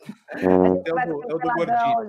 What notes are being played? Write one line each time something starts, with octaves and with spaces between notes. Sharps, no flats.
F#2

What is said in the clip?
A gente é o do, é o do gordinho.